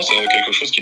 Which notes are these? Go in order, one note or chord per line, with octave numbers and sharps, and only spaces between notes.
B5
G5
F#5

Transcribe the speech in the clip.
c'est quelque chose qui